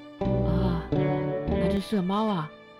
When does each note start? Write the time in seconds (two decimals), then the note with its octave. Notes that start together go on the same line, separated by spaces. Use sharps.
0.21 B1 G3
0.92 D3 F#3
1.48 D#2 G3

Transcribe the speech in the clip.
啊，那只色猫啊，